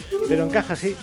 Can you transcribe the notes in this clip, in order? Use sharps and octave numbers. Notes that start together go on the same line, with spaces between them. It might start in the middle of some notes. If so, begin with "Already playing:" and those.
G4
A4
C#4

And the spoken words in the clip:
Pero encaja, sí.